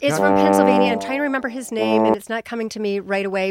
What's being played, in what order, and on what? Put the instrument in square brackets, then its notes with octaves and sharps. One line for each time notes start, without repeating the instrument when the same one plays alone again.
[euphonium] G2
A2